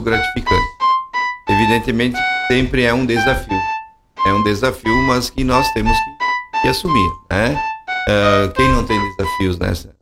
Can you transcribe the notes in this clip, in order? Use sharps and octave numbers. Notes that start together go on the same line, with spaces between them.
F#5
B5
C6
B5
A5
F#5
G5
A5
C6
B5
A5
A5
B5
A5
C6
A5
F#5
D#5
C5
B5
B5